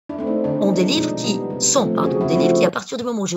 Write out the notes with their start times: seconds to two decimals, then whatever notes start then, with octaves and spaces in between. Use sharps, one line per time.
0.09 D4 E4
0.18 A3 C4
0.27 D#4
0.44 D3 D4
0.62 D#4
0.71 F3 G#3
0.80 D4
0.97 B2 D#4
1.24 G3 B3
1.50 C3
1.77 F3 A3 C4
2.03 C#3 F#4 G#4
2.21 E4 F#4
2.30 F3 A3 C4
2.38 E4 F#4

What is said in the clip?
ont des livres qui sont, pardon, des livres qui, à partir du moment où j'ai